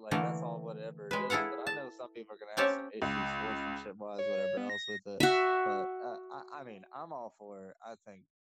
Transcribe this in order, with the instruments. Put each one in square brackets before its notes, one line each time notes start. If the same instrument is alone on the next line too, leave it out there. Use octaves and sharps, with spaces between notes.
[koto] D3 E3 A3 A#3
G#3 B4
E4 G#4 A4 F5 F#5
A5
A#3 C4 C#4 G4 C#5 A5
[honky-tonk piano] C#2
[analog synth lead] C#5
C#5
B3
A#6
A#6
[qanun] F#4 E5